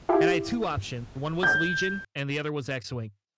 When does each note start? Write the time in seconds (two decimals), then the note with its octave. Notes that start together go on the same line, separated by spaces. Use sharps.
0.09 E4 F4 G4
1.43 G6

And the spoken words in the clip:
And I had two options. One was Legion, and the other was X-wing.